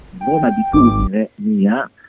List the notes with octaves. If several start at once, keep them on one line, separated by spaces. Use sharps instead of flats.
G5
G#1 D6